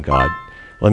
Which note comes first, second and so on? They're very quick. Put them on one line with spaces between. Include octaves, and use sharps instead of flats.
C6 E6 A6